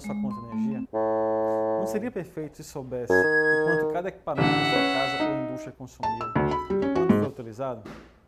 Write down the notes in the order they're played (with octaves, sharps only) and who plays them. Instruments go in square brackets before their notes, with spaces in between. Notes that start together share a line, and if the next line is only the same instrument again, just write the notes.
[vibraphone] G#3
C6
A3
C4
[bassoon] A2
[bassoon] F#2 [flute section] G#6
[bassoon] D#3
[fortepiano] A1 D3 [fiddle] E5 F#5
[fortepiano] C#4 B4
D#4
[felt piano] A5
E6
D2
B5
G3
C#4
F#4
G#2